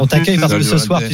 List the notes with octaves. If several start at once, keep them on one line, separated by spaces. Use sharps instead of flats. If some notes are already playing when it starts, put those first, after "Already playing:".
E3
D#3
D#3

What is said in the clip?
On t'accueille parce Salut, que ce soir, Valentin.